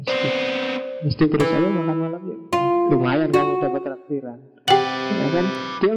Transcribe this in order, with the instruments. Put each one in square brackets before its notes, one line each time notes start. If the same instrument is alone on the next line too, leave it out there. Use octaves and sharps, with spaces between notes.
[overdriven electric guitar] B3 C4 [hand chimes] C5 D5
[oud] E3
F4
F#4
[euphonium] C3 [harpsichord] G4 F#5 [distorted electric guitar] B4 D5 [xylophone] G5 F#7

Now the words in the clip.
mesti Mesti terus ayo makan malam yuk Lumayan kamu dapat traktiran Ya kan Dia